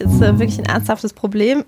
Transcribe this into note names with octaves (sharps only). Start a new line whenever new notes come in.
F#2
B2
G#2